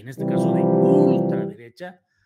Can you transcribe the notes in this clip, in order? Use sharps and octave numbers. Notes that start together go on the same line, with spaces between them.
C3 E3 F3 G3